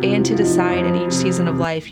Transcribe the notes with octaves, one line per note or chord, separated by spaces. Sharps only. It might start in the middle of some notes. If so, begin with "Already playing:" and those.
Already playing: C3 F4 F#4
E4
F3
D#4
F2
C3
C3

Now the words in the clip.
and to decide in each season of life,